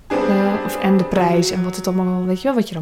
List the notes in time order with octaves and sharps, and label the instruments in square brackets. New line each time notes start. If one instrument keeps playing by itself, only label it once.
[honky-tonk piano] G3 B3 C4 D4 G#4
F#3